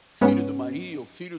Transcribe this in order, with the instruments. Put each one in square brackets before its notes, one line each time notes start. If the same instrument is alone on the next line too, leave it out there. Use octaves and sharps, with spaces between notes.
[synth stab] G#2 B3 C#4